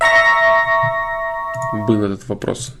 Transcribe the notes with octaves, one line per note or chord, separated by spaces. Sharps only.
E5 A#5 C#6 A#6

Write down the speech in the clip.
Был этот вопрос.